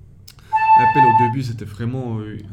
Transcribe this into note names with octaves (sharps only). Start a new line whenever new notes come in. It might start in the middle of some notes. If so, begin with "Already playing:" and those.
A5